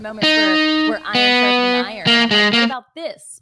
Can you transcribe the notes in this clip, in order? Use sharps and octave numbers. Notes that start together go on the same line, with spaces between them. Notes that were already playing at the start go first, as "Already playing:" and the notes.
D#4
B3
A#3
G#3
A#3